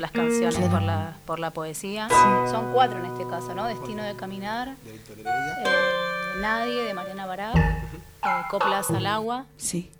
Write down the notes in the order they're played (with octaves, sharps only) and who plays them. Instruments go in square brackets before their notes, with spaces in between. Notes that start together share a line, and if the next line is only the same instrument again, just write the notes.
[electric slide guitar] A#3
G2
[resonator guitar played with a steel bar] B2 [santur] B4 D#5
[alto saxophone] F#5
[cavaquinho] C5 [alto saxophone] D5
[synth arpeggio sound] G#1 E2 D#3 G#5 A6
G5 G#5 B5 E6 F6 C7
B4 G#5 B5 C#6 D#6 F#6
A2 D#3